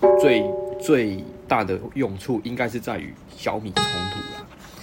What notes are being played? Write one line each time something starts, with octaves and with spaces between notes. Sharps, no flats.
F#4 G4 D5 G#5
G#4